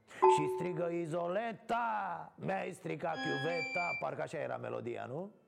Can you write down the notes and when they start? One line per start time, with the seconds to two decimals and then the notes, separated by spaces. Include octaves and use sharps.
0.22 F#4 A5
3.13 C4 G#6
3.53 D7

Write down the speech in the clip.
și strigă Izoleta, mi-ai stricat chiuveta Parcă așa era melodia, nu?